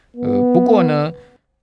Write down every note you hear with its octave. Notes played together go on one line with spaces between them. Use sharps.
B3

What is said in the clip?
呃，不过呢，